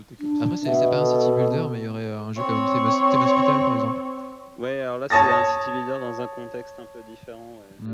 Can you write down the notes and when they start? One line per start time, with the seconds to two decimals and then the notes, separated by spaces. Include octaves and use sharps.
0.20 D4
0.65 B2 E5
1.00 A4
2.37 C4 C#5
5.10 C#5 A5 D#6 A6 A#6